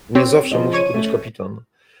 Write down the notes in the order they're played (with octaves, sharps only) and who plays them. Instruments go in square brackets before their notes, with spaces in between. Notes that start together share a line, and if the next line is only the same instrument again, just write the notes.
[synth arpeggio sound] C4 G4 C#5
[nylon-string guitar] C#3 F3 D#5
[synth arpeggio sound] C#5 C#6 D#7
[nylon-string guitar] A3 C#4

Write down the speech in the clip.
Nie zawsze musi to być kapitan.